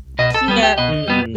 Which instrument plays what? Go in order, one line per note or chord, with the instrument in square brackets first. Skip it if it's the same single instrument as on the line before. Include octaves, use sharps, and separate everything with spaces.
[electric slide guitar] B2 D#5
A4
G3 B3
G4
B2 D#5
G3 B3